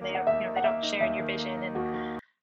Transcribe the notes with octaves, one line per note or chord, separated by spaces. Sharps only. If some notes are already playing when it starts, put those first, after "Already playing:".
Already playing: D#2 D#3 A#3
D#4
F#5
D#2 E5
D#3
F#5
A#3 E5
D#4
D#2 E5
D#3
A#3
D#4
D#2 F#4
D#3